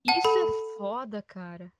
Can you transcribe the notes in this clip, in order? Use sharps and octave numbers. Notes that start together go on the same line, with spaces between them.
F#5 A5
A4 B5